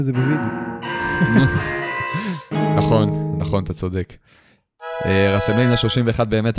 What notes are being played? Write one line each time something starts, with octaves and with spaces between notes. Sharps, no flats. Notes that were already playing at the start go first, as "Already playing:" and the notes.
E2 A#2 F#3
D3 F3 C5 A#5 B5
F4 G#4 A#4 D5 D#5 F5
C5 B5
D#3 G#3 A3 D#4 G#4
B4 E5 G#5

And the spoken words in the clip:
את זה בווידאו. נכון, נכון, אתה צודק. אה, רסלמניה 31 באמת